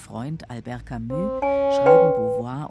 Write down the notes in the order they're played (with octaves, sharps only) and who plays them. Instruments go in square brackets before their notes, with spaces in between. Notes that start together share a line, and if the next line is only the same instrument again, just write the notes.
[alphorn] C4
[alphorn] C#4 [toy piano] G#5
[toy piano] B4 G5 C6